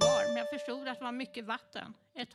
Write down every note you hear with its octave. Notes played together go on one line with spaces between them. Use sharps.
D5 A5